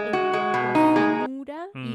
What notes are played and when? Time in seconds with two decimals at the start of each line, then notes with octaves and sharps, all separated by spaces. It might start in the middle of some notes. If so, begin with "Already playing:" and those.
Already playing: G#3
0.13 F#4
0.33 G#3
0.54 B2
0.75 D#4
0.96 G#3